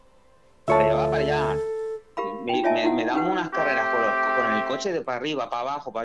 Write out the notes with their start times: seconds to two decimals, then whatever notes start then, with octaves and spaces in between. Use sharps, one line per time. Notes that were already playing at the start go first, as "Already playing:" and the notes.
0.68 D2 F4 A4 C#5 E5 A5
2.17 G4 A#4 F5 B5
2.49 D#4 G5
2.64 F4 C#5 D#5 E5 G#5 A5
2.83 D#4 E4 F#4 F#5
3.14 C#4 D#4 G4 B4 F#5
3.53 A3 C4 G4